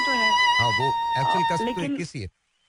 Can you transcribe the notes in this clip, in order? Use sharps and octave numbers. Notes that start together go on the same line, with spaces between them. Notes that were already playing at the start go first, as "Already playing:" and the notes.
Already playing: B5
A#5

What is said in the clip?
तो है। हाँ वो एक्चुअल आ, कस तो इक्कीस ही है।